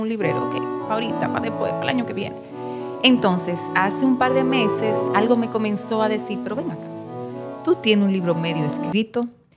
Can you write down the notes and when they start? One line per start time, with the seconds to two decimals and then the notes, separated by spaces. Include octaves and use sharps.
0.22 B2 D4 F#4
0.51 D4 F#4
0.78 A2 E3 C#4 E4
1.01 E4
1.07 B3 D4
1.35 A2 E3 A3 C#4
1.92 B2
2.49 B2 B3 D4
2.77 C#4 E4
3.05 A2 E3 D4 F#4
3.63 A2 E3
4.19 A2 E3 E4 G4
4.48 G4 B4
4.76 B2 A3 C#4
5.05 B3
5.33 B2
5.79 A3
5.90 B2 B3
6.19 B3
6.47 A2 E3 A3
6.76 A3
7.04 B2 B3
7.32 A3 C#4
7.61 B2
8.17 A2 E3 B3 D4
8.46 B3 D4
8.70 E4
8.74 A2 E3 B3 D4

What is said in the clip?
un librero, ok, para ahorita, para después, para el año que viene. Entonces, hace un par de meses, algo me comenzó a decir, pero ven acá, tú tienes un libro medio escrito,